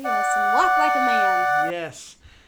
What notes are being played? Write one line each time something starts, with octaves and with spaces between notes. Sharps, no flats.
D5 F#5